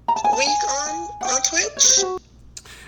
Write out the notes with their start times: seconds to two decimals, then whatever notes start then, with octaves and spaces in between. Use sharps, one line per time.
0.08 A#5
0.16 A5
0.24 G#5
0.33 A5
0.47 G#5
0.86 G#5
1.21 F#5
1.25 G5
1.63 D5
1.77 C#5
1.84 B4
1.89 C5
1.97 G4
2.02 F#4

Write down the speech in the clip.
week on on Twitch?